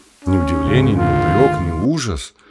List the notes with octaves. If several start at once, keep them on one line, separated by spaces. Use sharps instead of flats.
C#4
C#2 G#2 C#3
D2 D#3 F4